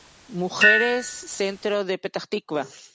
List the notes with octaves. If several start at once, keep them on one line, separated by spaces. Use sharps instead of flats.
F#6 A6 A#6 E7 F7